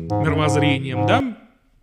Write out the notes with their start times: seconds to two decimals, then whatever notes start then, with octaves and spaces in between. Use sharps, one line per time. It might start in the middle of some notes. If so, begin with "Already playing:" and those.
Already playing: E2 E3 B3
0.09 G#2
0.25 F#2
0.41 G#2
0.88 G#2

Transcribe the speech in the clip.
мировоззрением, да,